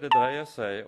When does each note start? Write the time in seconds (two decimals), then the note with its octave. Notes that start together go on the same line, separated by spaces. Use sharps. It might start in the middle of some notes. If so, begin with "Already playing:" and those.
0.11 A5